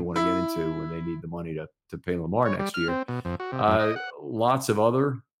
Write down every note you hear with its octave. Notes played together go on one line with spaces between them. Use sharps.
E4
C#5
G3
F6
C4
B2
F2
F#4
C3
F#2
D#5
F#5